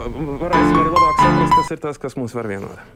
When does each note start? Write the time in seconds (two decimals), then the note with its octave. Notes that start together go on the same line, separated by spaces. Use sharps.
0.53 D2 D3 F3 B5
0.75 C#6
0.96 C6
1.18 D2 D3 F3 B5
1.51 B5